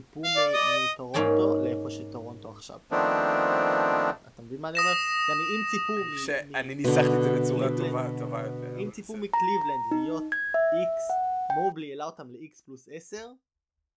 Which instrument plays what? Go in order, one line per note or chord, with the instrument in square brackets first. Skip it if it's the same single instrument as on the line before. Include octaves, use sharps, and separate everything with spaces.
[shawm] F5
[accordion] D5
[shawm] D#5
[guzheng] G#2 A#3 C#4 D#4 D5 G5
[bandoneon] D#3 F3 A3 B3 C4 D4
[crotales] D#6 A#6 E7
[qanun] B2 D3
[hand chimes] A#5
A#5
D#4
G#6
E5
F#5
G5